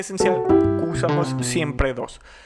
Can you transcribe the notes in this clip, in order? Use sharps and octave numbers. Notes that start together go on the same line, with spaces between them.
G3 F#4 A4
B2
F#4
F#2 E4 G4
G2
B2
D3
C3
B2